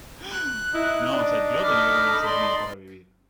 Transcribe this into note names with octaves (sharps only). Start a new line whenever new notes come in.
F#6
D#4 E4
D4
A4 B5 D6 F6
D5 C6